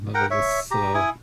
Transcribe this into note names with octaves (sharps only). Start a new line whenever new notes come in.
A#4 F#5 G5 A#5
C#5 E5
G4 A#5
E4 G#5 D#6